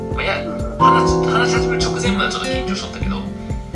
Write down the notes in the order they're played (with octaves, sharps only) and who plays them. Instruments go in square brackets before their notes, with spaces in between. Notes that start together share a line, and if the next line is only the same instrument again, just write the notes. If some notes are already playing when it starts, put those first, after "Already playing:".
[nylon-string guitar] E3 C4 [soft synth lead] F#4 [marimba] A#5 C6